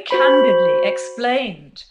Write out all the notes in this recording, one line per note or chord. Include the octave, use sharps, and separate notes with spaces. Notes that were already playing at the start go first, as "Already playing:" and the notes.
F#4 C5 B5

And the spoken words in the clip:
candidly explained